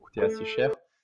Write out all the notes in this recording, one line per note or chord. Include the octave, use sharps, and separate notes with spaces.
A3